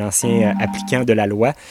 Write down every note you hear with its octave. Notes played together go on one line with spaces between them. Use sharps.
G3 A#3 D4 A#5
A#5
G5
A#5